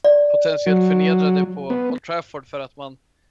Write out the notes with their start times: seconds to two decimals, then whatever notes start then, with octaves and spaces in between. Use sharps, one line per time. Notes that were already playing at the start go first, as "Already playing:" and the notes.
0.04 D5
0.66 F#3
1.70 B3